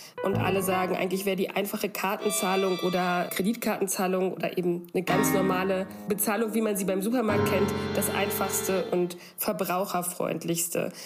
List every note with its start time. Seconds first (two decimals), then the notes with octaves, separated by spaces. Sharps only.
0.18 B4
0.33 A1
0.45 G4
0.57 C#5
0.72 F4
2.19 E5 D6
5.07 F2 D#3 G3 D#4
5.85 G#2
6.25 D#4
7.29 F#1 G#2 A3 F4 G4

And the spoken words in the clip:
und alle sagen, eigentlich wäre die einfache Kartenzahlung oder Kreditkartenzahlung oder eben eine ganz normale Bezahlung, wie man sie beim Supermarkt kennt, das einfachste und verbraucherfreundlichste.